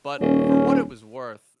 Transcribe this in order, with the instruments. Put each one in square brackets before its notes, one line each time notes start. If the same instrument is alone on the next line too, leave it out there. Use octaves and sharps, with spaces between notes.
[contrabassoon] D#1 [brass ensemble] C#4